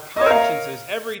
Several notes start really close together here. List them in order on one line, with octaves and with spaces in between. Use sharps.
D#5 C#5 A#4 F5